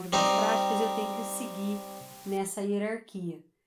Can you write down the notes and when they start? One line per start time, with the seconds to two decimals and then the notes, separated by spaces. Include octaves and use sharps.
0.13 G3 C4 D#4 G4